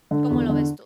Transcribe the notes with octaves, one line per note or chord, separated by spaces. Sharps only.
D3
E2
D3